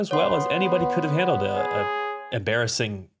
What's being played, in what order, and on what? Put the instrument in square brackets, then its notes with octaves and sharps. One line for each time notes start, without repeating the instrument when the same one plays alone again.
[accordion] B3 [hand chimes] C#5 C6
[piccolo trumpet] G#4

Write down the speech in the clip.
as well as anybody could have handled a, a embarrassing,